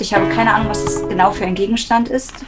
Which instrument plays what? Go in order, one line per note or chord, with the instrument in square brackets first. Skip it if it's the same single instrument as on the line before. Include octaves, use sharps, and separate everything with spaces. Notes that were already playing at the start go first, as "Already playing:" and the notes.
[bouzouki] C#3 [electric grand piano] E4